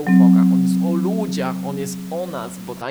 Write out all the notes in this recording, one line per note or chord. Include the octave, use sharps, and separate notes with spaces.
F#3 C4